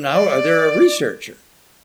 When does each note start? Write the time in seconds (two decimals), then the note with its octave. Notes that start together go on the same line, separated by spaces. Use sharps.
0.13 D5